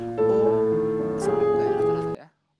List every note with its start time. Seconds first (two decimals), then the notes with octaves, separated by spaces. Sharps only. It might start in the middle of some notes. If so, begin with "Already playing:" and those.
Already playing: A#2
0.18 A2 A4
0.45 A2
0.72 D#3
0.99 F#2
1.22 G4
1.26 A#2 G#4
1.40 G#4
1.53 A#2 G#4
1.66 G4
1.80 E3 G#4